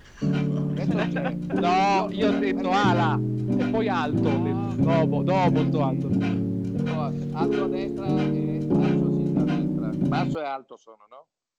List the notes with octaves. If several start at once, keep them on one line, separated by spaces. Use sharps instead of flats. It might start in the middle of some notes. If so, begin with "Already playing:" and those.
D3 F#3 A3 C#4
F3 A#3 D4
F#3 A3 D4 G4
G3 A#3 C#4
B2 G#3 B3 D#4 F#4
G3 B3 D4
A2 E3 G3 B3
C#3 F3 G#3 C#4
C#3 F3 A3 C4 E4
A2 F#3 A3 C#4
D3 F#3 A#3
A3 C#4 F4 G#4
D3 G3 A#3 D#4
D3 F3 G#3 C#4 F4
D#3 F#3 B3 D4
C#3 E3 G3 B3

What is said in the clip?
No, no io, io ho detto ala e poi alto, ho detto, ah, dopo, dopo, eh, tutto sì. alto. Quello, alto a destra e basso a, a, destra. Basso e alto sono, no?